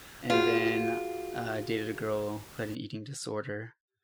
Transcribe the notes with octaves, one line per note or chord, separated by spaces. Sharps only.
F4 F#4 G#4 B4